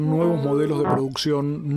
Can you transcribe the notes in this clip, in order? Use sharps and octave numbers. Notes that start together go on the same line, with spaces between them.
C4
A3 D#4 A#4
G#4
E4
B2 D3 F#3 G#3